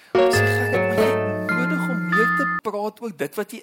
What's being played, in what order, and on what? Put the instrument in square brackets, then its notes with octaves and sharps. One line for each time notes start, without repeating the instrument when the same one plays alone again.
[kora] A#3 [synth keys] F#4 C#5
[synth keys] G#2 E7 [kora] G#4 [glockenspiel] A6
[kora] F#3
A3 D#4
[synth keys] F3 C7 [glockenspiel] F6
[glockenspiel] D#6 A6